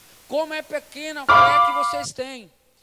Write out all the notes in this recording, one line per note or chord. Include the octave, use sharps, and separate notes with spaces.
F5 B5 D6 F6